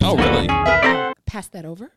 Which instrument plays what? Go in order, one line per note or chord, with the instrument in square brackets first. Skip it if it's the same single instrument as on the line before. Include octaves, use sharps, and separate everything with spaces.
[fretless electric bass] G#2 F#3 C#4
[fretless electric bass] B1 E2 D#3 [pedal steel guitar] A#3 F#4 B4 [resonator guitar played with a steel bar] D4 A4
[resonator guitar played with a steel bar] C#4 [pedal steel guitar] G#4
[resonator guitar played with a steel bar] A#4 B4 E5
[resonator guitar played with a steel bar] C4 A4 C5 [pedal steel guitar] D5 E5 A#5
[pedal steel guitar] F#5